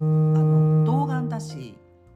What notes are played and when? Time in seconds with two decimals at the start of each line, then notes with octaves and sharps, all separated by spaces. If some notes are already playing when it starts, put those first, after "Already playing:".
Already playing: D#3